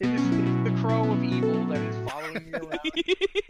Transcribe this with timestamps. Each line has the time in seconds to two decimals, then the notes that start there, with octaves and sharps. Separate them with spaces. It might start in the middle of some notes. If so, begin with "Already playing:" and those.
0.03 B2 B3
0.18 C#4
0.25 F#3
0.32 E4
0.46 B2 F#4
0.68 F#3
0.89 B2 E4
1.03 B3
1.11 F#3
1.32 B2 F#4
1.43 A4
1.53 F#3 A4
1.75 A2 F#4